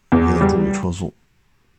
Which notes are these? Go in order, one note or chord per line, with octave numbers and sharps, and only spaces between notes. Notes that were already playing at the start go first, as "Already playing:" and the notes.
E2
G3